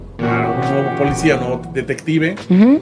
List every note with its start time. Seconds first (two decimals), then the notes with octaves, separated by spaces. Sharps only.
0.19 A#2 C#3 E3 F#4 G4 F#5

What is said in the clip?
a un nuevo policía, un nuevo detective.